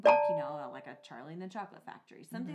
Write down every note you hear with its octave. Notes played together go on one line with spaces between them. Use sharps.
D5 A5 A#5